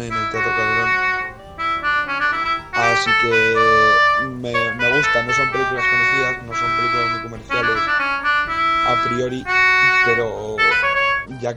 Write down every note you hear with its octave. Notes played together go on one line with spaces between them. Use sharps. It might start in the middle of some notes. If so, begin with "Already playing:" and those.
E4
F#4
E4
D4
C#4
D4
E4
E4
F#4
G4
A4
B4
D5
C#5
B4
B4
A4
A4
G4
F#4
E4
C#4
D4
E4
D4
C#4
D4
E4
F#4
A4
B4
C#5
C#5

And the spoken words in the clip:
en el Teatro Calderón. Así que me, me gusta, no son películas conocidas, no son películas muy comerciales a priori, pero ya